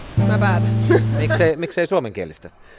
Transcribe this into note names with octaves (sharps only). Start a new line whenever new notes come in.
A2 G3 A3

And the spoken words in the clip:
mä päätän. miksei, miksei suomenkielistä?